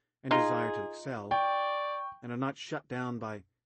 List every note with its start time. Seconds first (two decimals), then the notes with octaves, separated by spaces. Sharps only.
0.31 D#4 F4 G#4
1.31 D5 G5 C#6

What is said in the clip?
and desire to excel, and are not shut down by